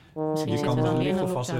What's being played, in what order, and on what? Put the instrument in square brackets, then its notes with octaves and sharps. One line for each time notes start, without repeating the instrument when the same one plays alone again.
[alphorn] D#3
D3
D#3
F#3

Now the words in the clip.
Misschien je kan weer licht alvast lockdown.